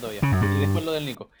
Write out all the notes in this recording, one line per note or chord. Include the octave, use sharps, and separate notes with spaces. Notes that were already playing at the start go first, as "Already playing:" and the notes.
C#3
F#2
G2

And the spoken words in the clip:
todavía. Y después lo del Nico.